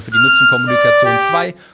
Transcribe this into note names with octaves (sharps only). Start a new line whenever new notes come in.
F6
D5
G4